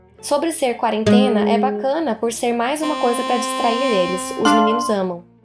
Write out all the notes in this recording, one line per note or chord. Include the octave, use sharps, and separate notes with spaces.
G#3
C4
D4 F5 C6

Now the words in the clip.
Sobre ser quarentena, é bacana por ser mais uma coisa para distrair eles, os meninos amam.